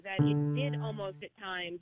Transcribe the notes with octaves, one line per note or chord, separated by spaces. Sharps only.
D3